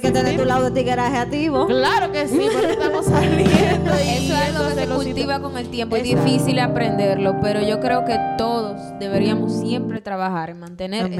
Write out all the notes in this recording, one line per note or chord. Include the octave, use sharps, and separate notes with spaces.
C2 A#2 F3 G4
G4
A#4
A4
G4
A4
F2 D3 A3 G4
A4
C3 D#3 G3 D4
D#5
F5
G5
G5
D#5
F5
G5
A#2 F3 A3 D4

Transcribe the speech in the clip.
que tener tu lado de tigueraje activo. Claro que sí, pero estamos saliendo y Eso es algo que se cultiva con el tiempo. Es, Es difícil algo. aprenderlo, pero yo creo que todos deberíamos siempre trabajar en mantener Amén.